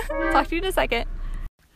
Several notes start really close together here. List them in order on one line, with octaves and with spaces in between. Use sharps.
D#4 C#5 E4 G4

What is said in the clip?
talk to you in a second.